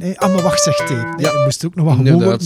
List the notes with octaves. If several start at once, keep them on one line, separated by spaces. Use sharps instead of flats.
C#5
D5
E3
D5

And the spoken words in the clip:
Hey, ah, maar wacht, zegt hij. Ja. Hij moest ook nog wat gewoon worden.